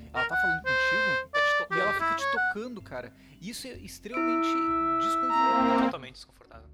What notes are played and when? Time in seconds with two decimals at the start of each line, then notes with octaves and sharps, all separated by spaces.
0.16 A#4
0.32 F#5
0.66 C5
1.35 D5
1.72 G4
2.01 E4
2.21 C#5
2.37 F#5
4.14 E4 E5 D7
5.31 A#3 C4 A#5